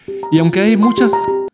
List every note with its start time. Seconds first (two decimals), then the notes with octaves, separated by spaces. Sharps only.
0.08 G4
0.23 A#5
0.38 F4
0.53 F4
0.68 A#4
0.83 C6
0.98 G4
1.13 A#5
1.28 G4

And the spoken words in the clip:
Y aunque hay muchas